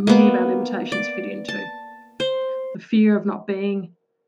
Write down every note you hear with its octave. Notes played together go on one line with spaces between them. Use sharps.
A#3 B3
D5
A5
C5